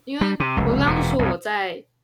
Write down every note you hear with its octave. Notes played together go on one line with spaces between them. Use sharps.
G3
C3
F1 C#2
E1 A#2
C2 F2